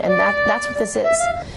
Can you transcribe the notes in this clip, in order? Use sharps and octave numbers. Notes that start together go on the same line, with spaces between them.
D5
E5
F5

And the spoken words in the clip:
And that, that's what this is.